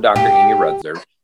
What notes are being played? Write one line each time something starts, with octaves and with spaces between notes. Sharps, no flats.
G4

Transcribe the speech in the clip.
Dr. Amy Rudser.